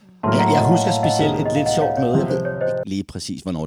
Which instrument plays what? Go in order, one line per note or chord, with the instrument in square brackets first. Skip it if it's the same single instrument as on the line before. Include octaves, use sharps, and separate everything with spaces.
[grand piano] A2 F#3 A#3 [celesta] A5 C6
[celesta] F#5 A#5
D#5 F#5
F5 A5
F5 A5
D#5 F#5
[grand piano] C#2 C3 D#3 A#3 D#4
[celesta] D#5
F5
D#5 F#5
C#5 F5
C#5
[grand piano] C3 F3 C4
[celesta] C5
C#5
C5 D#5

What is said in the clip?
Og jeg, jeg husker specielt et lidt sjovt møde, jeg ved ikke lige præcis, hvornår